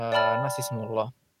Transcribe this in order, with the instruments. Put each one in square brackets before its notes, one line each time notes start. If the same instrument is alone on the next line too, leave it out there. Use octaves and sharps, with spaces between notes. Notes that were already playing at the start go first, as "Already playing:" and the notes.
[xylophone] D5 G5 A5 B5 F6 A6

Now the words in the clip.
ناس اسمه والله